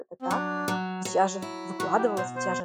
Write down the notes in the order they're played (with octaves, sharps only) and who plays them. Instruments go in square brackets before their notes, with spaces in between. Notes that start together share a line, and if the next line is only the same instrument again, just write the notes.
[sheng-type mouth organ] C4
[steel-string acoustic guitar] F#3 [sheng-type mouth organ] D4
[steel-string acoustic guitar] F#3
F#3
E4
[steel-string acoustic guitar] F#3 [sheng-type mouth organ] F#4
[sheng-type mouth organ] G4
[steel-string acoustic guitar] B2 [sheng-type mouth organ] C5
[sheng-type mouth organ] C5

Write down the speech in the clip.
это так. Ведь я же выкладывалась, ведь я же